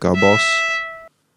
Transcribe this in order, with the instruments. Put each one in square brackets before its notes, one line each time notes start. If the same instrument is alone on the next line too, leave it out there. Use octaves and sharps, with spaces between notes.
[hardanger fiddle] E5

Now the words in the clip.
kā boss.